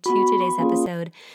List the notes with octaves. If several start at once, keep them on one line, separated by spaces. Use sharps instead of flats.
B3 F#4 B5
B5
C#6
A#3 C#4 F4 G#4